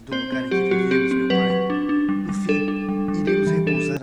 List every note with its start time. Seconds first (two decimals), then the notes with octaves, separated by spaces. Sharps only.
0.12 C4 C5
0.32 C4
0.51 F#3 G4
0.71 F#3 F#4
0.91 C4 G4
1.11 C4
1.30 F#3 B4
1.50 F#3
1.70 D4
1.89 D4
2.09 G3
2.29 G3
2.49 D4 A4
2.68 D4
2.89 G3
3.08 G3
3.27 G3 G4
3.47 E3
3.67 D4 A4